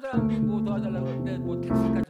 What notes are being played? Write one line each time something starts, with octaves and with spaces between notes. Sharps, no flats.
A#3
D2 A3
D2
C3
C3
E2
F3
C2 A3